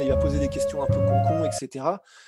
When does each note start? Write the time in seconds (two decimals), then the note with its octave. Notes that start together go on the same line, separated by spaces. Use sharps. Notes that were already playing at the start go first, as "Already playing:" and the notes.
Already playing: C#5
0.09 F1 D#2 D#3 G#3
0.80 C5
0.89 G#2 F#3 C#4 C#5
1.09 F5
1.25 F5
1.28 D#5